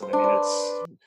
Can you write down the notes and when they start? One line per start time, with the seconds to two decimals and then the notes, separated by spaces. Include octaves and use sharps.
0.02 C5
0.13 D4
0.24 B4